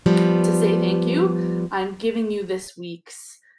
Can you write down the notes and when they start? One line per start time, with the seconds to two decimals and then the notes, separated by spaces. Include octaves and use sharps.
0.06 F3 G3 B3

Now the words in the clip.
to say thank you, I'm giving you this week's